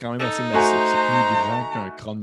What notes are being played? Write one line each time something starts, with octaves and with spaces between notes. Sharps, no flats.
D#4 A4
A3 F#4 C5 G#5 A#5